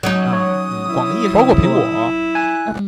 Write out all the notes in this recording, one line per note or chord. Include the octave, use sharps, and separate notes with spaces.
F#3 C#4 D#4 D#6
C#5
E4
G#5 F#6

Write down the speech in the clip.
啊，嗯，广义上包括苹果，嗯。